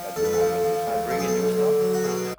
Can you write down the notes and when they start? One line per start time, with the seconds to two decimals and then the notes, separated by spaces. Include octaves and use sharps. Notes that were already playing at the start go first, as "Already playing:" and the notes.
Already playing: F3
0.16 F2 A4
0.25 B4
0.33 A4
0.39 F3
0.63 F3
0.87 C#2
1.10 B1 A4
1.19 G#4
1.28 A4
1.33 B1
1.57 D3
1.81 F#3
1.94 F#4
2.04 B2 G#4